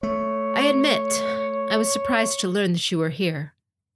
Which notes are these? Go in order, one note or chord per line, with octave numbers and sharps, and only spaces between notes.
A3 C#5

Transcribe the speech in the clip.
I admit, I was surprised to learn that you were here,